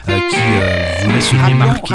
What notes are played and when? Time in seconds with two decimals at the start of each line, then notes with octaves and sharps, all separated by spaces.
0.09 F4
0.33 A#3 G4
0.60 D5 D#5
1.09 A#3 G#4
1.32 C3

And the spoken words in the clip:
qui voulaient se démarquer.